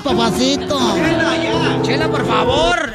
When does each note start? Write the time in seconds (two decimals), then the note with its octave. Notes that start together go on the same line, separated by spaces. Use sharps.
0.09 F2 D3 F#3 F4
0.80 E2 B2 G3 F4
0.89 E4
0.99 D#4
1.08 E4
1.46 A4
1.51 E2 C3 E3 A#4
1.65 G#4
1.75 A4
1.98 A4
2.22 F2 D3 F3 C5
2.32 B4
2.42 A#4
2.52 B4